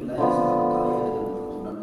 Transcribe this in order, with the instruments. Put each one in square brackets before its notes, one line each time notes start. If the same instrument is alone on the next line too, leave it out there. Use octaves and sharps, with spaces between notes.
[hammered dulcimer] D3 F3 B3